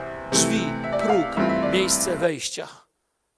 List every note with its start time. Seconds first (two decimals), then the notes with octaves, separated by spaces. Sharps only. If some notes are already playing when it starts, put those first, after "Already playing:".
Already playing: E2 C3 E3 C5 E5
0.32 C3 E3 A3
0.84 E5
0.93 D5
1.01 E5
1.09 F5
1.36 G2 E3 A3 C4 F4 E5
1.49 E5
1.63 D5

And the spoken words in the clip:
Drzwi, próg, miejsce wejścia.